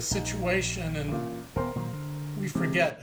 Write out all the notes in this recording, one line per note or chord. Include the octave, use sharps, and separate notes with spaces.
A#1 D#4
A1 A#2
D#1 B3 A#4 C5 C6
A#2 D#3 F#3
D3
C3 E3 G#3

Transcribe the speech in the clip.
situation and we forget